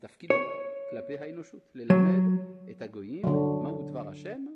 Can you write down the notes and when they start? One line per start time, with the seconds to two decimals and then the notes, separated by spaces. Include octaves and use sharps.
0.30 C#5
1.90 F#3
3.24 D3 F#3